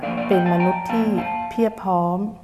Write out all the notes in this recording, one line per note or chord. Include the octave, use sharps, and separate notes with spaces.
D3 F3 A#3 D5 F5
D5 F5
D#5 G5
F5 A5
G5 A#5
A#2 F3 A#3 F5 A5
F5 A5